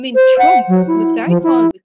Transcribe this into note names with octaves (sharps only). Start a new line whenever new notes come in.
C5
F#5
F#3
E4
F3
E4